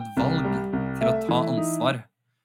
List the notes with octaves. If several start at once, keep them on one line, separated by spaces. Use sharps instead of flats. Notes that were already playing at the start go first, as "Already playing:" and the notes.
Already playing: G5
C2
G3
C2
A3 E5
E3
D#4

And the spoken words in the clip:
et valg til å ta ansvar